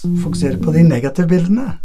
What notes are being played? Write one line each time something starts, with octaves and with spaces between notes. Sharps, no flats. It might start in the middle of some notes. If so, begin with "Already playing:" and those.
F3
F#2
F#2
A#3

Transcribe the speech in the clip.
fokusere på de negative bildene.